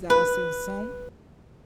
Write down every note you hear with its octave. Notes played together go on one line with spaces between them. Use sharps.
B4